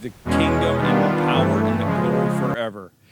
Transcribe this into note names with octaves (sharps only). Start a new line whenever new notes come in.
E2 B2 G#3 C#4
D#3 G3 B3 D4 F4
G2 E3 A3
C#3 F3 G#3